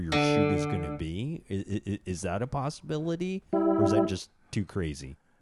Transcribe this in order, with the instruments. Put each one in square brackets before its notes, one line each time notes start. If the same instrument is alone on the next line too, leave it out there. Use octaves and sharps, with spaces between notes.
[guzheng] D3
[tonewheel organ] G3 E4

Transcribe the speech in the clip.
your shoot is going to be? Is, is that a possibility, or is that just too crazy?